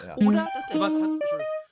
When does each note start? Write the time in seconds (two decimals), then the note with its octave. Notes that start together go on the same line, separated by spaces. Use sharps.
0.21 G#3
0.46 G5
0.74 D#4
1.21 D5
1.39 D#5